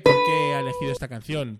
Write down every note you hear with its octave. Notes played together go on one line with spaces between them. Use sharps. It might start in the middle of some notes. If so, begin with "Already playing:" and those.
B4